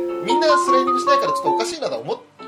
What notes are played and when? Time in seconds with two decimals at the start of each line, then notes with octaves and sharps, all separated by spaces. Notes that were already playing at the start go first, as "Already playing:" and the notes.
Already playing: F4 C5
0.29 F4 A#5
0.49 C6
0.68 F4 C#6
0.87 D#6
1.07 C#5 C#6
1.27 C6
1.46 F4 A5